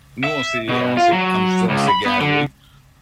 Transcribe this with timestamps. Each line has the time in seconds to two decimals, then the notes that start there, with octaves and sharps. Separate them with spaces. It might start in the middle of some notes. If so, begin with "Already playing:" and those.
0.24 E5
0.69 B2
0.97 F4
1.13 F#3
1.70 C#2
1.89 B5
2.06 B3
2.21 D3